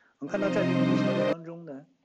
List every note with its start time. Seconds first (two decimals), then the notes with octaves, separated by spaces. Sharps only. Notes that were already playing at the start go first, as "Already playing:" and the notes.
0.25 C3 F3 C4 D#4 C5 D#5
0.69 D#3 G3 D4 C5 D#5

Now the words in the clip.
我们看到债融资新规当中呢，